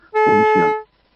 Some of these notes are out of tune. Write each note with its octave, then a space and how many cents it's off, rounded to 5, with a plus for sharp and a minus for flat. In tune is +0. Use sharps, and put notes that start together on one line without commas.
A4 -35